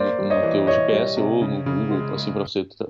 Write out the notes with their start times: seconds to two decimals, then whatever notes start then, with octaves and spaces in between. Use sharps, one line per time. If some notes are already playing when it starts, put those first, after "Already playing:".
Already playing: A#3 C5 D5
0.18 G3
0.30 C#5 D#5
0.43 E3
0.67 E3 C#5 D#5
0.92 G3
1.17 C3
1.41 C#3
1.66 C#3
1.91 G#3
2.16 G#3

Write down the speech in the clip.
no, no teu GPS ou no Google, assim, para você